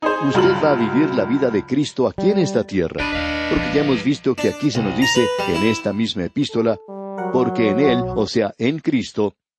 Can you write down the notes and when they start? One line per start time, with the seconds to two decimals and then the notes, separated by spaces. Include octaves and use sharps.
0.02 D#4 G#4 C5
0.34 C#2 G2 F#3 F4 F#7
2.18 G3
2.99 D1 C#4 D4 G4 D#5 B5
3.12 D#2 G#3 B4 D#5 F5
3.55 A#1 F3
4.38 D4
4.75 C2
5.02 A#5
5.15 B4
5.39 G3
5.55 E4
6.49 A4
6.89 G3
7.18 F#3 A#4 F#5
7.49 C#5
7.84 B1 F#4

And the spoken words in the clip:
usted va a vivir la vida de Cristo aquí en esta tierra, porque ya hemos visto que aquí se nos dice en esta misma epístola, porque en Él, o sea, en Cristo,